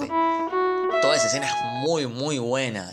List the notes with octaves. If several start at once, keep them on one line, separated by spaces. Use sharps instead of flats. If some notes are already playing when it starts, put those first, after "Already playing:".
E4
F#4
E5
G#5